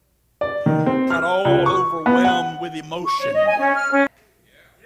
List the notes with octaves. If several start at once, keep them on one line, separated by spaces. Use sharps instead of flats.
D5
D#3
C4
F6
C#2
C#6
B3
F#5
C#6
C#5
D#5
G#5
C#4
F6
C#4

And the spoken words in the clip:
got all overwhelmed with emotion